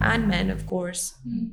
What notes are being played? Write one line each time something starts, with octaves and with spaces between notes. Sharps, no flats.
G#1